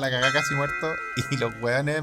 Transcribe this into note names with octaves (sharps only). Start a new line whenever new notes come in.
E6 F6 G6 B6 C7 D#7